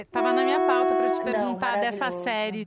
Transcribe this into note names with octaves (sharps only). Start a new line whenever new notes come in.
E4 F#4